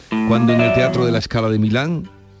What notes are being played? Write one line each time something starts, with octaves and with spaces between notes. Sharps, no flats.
A2
A#3
D#5
F#3 D5 E5
E2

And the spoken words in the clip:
cuando en el Teatro de la Scala de Milán,